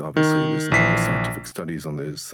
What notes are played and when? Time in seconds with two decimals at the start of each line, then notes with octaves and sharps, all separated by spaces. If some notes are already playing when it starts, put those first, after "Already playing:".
0.17 D#3
0.72 A#1 E3 B6 C7